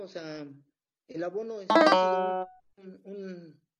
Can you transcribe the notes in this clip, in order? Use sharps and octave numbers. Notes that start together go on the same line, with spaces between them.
A3
E4
D#4
G4
F#3